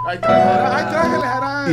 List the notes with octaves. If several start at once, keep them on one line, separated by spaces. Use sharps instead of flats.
E5
G#2 F#3 B3 D5 F#5
F#3 B3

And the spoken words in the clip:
Ay, traen jarabe. Ay, tráigale jarabe.